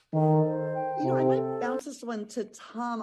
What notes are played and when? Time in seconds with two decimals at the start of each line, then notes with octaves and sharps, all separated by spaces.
0.13 D#3 A4
0.44 C5
0.74 G5
1.04 C3 A4
1.34 A4
1.64 C5